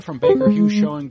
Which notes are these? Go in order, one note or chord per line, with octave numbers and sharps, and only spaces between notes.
B4
G4
C4
C5
G#3